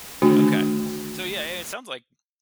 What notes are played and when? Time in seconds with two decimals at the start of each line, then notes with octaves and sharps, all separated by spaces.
0.22 D3 D#3 A3 D4 F#4 G#5